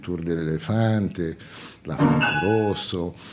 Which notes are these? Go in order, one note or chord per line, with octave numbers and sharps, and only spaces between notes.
B2 D3 A#3
G#5 F#6 E7 F7